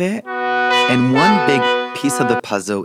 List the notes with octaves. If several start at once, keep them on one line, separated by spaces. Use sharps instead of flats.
B3 F#4
B4
B3 F#4 A4
B4
B3 F#4